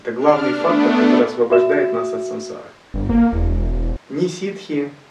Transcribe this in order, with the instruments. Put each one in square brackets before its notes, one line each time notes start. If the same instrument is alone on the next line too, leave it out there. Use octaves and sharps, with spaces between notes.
[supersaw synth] D4 F6
A3 B3 D4
[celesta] F#4 E5 E7
[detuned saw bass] G1
A#3
E1